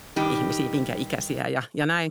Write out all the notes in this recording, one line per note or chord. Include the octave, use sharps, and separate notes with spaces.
G2 D#3 G3 D#4 G4